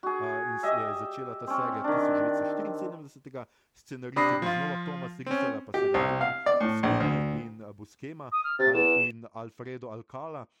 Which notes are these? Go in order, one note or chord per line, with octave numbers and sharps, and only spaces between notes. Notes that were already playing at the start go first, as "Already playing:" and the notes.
F#4 G#4
G4 D#5 E5
C4 C#4
D#3 D4
C3 D4 B5 D#6 A#6 C7
F3 F4
C4 C#4
G4
C2
F5
D5
A2
A#1
D2
D#6
F6
C3 A6
E2 E7